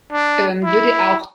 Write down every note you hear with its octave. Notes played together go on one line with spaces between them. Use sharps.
D4
E4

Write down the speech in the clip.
ähm, würde auch